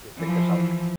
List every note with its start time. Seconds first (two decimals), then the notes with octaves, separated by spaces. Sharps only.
0.20 E3 F3